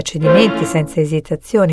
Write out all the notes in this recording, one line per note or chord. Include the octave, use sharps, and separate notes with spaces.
E3 A3 C#4 F4 C5